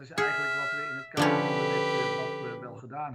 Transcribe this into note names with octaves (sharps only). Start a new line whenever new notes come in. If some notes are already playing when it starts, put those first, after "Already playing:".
G#4 E5 F6
D3 F3 C#4 G4 A4 B4